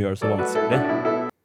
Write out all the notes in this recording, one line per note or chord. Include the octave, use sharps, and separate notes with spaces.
F#3 A4 D5
A3 F#4 B4
A2 E4 A4
A2 D4 F#4
D4
B2 E4
B3 E4 A4